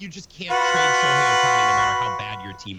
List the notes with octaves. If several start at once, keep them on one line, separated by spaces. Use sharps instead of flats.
F4 F#4 B4